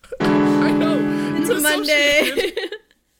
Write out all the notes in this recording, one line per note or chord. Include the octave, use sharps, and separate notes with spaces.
D3 E3 G#3 D4 E4 F#4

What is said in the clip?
I know. It's a Monday.